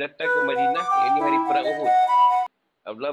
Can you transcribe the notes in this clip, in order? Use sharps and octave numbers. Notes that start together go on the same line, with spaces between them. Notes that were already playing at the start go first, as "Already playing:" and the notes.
B4
F#5
D6
G5
E4
F#5
D#5
F#5
B5
F#5